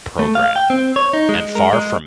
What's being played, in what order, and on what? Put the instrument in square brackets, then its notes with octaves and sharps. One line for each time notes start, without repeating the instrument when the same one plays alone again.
[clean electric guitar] A3
F5
G5
C4
C#5
D#4
G#3
A#4
G#3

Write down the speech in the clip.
program. And far from